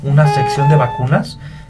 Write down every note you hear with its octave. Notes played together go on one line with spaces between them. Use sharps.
G#4
A5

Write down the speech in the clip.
una sección de vacunas